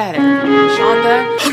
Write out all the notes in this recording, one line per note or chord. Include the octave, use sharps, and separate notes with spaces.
C#4
G#4
A#4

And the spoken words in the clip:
I had an interview with Shonda.